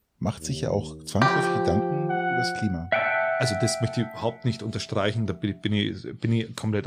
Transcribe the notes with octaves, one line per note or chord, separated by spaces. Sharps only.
D#2
F3 G4
F#5
E5 F#5 G5 A5 E6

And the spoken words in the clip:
macht sich ja auch zwangsläufig Gedanken übers Klima. Also das möchte ich überhaupt nicht unterstreichen, da bin ich, bin ich, bin ich komplett